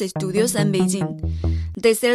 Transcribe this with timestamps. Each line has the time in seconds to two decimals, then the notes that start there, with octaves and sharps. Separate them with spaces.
0.16 D#3
0.37 F#3
0.58 D#3
0.80 F#3
1.01 D#3
1.23 E2
1.44 E2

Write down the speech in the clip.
estudios en Beijing. Desde